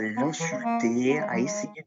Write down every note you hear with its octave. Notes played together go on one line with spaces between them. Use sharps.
B3
E3
G#3
A#3
B3
G#3
F#3
G#3